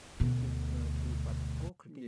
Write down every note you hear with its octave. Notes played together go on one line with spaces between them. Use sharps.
D2 B2